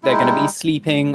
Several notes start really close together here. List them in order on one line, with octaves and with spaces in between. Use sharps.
E4 G#3 D#4 G3